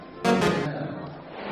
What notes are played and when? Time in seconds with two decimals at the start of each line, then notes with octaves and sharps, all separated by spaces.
0.25 F#3 A#3
0.41 F3 G#3